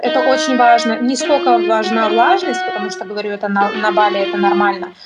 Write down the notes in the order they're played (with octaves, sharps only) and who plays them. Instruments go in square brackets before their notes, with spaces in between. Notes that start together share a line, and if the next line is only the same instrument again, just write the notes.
[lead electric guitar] D#4
D#4
F4
F#4
F4
D#4
F4
F#4
A4
F#4
F4
F#4
F4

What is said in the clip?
это очень важно. Не сколько важна влажность, потому что, говорю, это на, на Бали это нормально.